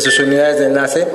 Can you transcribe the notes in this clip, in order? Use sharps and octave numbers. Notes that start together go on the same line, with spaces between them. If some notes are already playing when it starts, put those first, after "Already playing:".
A6